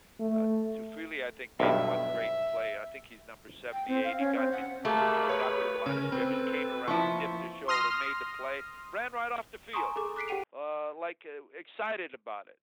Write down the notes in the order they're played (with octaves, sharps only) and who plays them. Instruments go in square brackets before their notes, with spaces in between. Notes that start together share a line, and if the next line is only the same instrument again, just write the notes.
[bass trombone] A3
[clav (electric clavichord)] B1 G2 [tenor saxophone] E5
[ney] G5
C4
F5
C#4
C4
F#5
[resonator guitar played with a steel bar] A3 [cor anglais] A#3 [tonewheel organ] G4 G#4 B5
[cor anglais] B4 [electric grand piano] C#5
[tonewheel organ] C#3 A#4 [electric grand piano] C#4
[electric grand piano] C4 [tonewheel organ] A4 [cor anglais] B4
[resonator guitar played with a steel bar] F3 E4 [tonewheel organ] A#3 [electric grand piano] C#6
[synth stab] C6 D#6 F6 A#6
[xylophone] G#5 A#5 C6 C#6 D#6
G#4 A4 D6
D6 F#6 B6 C7 D7
G4 F#5 G5 D#7 F7